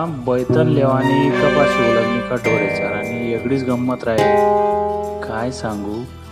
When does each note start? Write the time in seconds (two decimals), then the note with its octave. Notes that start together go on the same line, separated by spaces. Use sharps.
0.49 B2
1.02 A#5
1.31 G3 C5 D5
2.44 E2 D#3 G3 C7 D7
4.18 G#3 G4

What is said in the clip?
बैतन लेवानी कपाशी उलगणी का ढोरे चारानी एगडीच गंमत राहे काय सांगू?